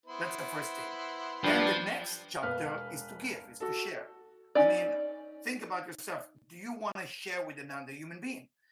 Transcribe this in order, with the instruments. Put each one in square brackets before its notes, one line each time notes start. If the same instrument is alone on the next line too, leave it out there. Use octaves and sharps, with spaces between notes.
[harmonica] B3 E4 C5
[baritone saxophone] G2 [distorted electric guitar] F3 [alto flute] D4
[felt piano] E1 B4 F5 F6
F#4 A4
[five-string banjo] C#4 D#4 D5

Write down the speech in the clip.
That's the first thing. Then the next chapter is to give, is to share. I mean, think about yourself. Do you want to share with another human being?